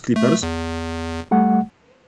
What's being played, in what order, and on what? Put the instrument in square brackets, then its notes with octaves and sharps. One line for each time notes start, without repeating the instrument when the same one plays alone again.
[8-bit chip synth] A3
E2
[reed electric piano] G3 A3 F#5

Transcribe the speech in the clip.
Clippers.